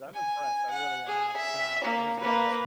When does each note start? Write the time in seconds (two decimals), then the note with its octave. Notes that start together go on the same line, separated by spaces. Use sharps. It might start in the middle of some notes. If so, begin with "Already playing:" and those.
0.13 G#5
0.70 F#5
1.06 G#4
1.36 E5
1.84 A#3
2.19 A#3 B4